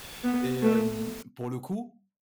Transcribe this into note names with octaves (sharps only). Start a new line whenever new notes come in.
B3
A3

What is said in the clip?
Et euh, pour le coup,